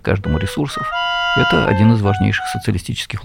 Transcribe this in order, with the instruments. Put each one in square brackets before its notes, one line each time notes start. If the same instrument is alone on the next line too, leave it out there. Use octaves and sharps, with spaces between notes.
[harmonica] B4
D#5
F5 B5 F6
C5 A5
F#5
F#5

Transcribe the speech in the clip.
каждому ресурсов, это один из важнейших социалистических